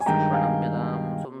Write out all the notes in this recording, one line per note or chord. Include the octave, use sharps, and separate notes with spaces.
G#5
G2 D#3 G#3 G5 A#5
F5 G#5